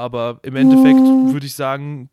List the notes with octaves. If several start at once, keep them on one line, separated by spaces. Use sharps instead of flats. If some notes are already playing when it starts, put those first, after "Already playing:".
C4